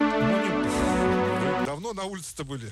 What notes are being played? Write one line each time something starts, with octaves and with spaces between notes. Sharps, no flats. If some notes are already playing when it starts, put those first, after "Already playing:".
Already playing: A3 D4
F#3 B3